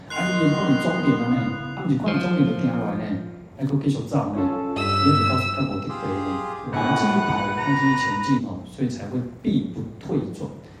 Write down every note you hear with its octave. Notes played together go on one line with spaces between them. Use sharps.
D#3 B3 C6 F#6 C7 F7
C#3 E4 F5
F3
C#4 F4 A4
G2 E6 B6
F4 G4 G#4
A#1 A2 B4 F#5 G#5
A#5